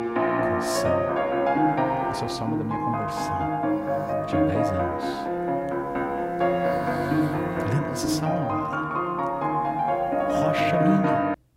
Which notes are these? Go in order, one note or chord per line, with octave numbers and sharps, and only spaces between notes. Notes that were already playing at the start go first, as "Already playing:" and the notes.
Already playing: A#2
A#1
A#1
F3
C#5
C3 D#5
C#2
C#5 F5
C#2
F5 G#5
D#3
C3 G5 A#5
C#2
C#2
D#3
G#2 G#5 C6
G#1 C6 D#6
G#1 G#5 C6
D#3 F5 G#5
G#2 C#5 F5
G#1 C#5
G#1 D#5
D#3 C#5 F5
C#3 D#5
C#2
C#2
F3
C#3
C#2
C#2
F3
F2 C#5 F5
G1
G1
D#3
F2
G1
G1
D#3
C#3 D#5 G5
D#2 C6 D#6
D#2 C#6 F6
C#6
F3 C6 D#6
C#3 A#5 C#6
D#2 G#5 C6
D#2 F5 G#5
G5
F3 C#5 F5
G2 D#5
C#5
D#5
G#1
D#5
G#1
D#5
D#3
G2 D#5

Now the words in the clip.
canção. Esse é o salmo da minha conversão. Tinha 10 anos. Lembra desse salmo agora? Rocha minha,